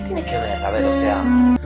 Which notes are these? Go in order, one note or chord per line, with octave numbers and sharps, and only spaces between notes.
F5
C#4
B3